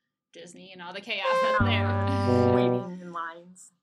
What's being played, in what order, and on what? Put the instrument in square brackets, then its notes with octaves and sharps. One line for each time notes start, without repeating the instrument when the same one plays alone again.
[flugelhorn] C5
[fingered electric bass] G2 A#3 [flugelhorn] G3
[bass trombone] B2